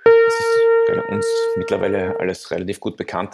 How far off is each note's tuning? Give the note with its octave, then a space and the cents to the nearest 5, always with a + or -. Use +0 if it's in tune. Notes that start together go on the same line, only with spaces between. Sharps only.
A#4 -30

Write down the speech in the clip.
das ist uns mittlerweile alles relativ gut bekannt.